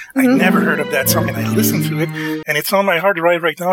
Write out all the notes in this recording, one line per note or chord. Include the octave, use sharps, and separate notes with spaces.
F#3 G#3 A#3 E4 G4
B4 B5
D#2 A2 F3 C5 C#5 G#6
A2 A3 D4 G4
D#3 C7
D#4 A#4 A#5